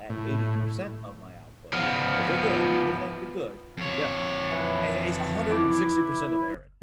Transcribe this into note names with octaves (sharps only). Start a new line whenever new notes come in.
A2
F3 B3
F2 C#5
E3
E4 D6